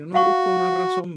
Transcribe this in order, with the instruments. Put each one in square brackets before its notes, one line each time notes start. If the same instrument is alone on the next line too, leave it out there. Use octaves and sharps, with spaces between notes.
[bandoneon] F#4 [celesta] F5 F#5 C#6